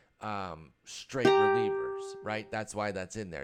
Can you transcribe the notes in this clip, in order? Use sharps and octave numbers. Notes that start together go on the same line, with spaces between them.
G4 A#5